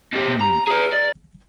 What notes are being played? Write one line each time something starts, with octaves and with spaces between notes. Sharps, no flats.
B2 G4
A#5
G#4 B4
D5